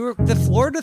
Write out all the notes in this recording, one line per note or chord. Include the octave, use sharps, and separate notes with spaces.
F2 C3 D#3 G#3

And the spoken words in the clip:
were the Florida